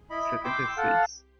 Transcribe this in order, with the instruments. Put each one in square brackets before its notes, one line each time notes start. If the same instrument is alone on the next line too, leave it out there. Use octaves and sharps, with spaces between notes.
[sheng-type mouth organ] E4 D#5 B5
G5 C6 D6 E6
A4 F5 F#5